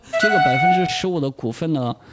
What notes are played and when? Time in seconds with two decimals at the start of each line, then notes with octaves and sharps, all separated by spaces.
0.13 E5
0.21 F#6
0.29 F#5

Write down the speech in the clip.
这个百分之十五的股份呢，